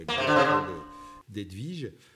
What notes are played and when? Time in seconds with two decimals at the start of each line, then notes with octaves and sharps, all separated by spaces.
0.08 A#3
0.18 C3
0.27 D3
0.36 C3
0.45 D3